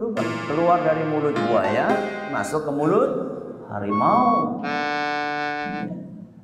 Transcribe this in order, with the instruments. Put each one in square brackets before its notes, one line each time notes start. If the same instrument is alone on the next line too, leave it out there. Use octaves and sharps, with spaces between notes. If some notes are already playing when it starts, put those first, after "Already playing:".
[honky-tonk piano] A#2 E3
[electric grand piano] A#2 G#3 F4
[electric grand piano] F#4 C5 [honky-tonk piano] A5
[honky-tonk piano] G#3 G4
[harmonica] C#6
D3